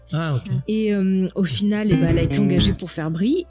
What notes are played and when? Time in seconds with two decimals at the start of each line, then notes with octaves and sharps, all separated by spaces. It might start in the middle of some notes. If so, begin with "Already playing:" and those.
1.91 D#3 C4
2.07 D#1 A1 C#3 E3
2.30 C#3
2.58 G#1 C#2 G#2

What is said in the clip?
Ah, ok. Et euh, au final, eh ben, elle a été engagée pour faire Brie.